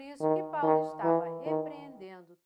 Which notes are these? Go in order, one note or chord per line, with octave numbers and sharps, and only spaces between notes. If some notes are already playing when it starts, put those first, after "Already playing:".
D#3
D#3
E3
D#3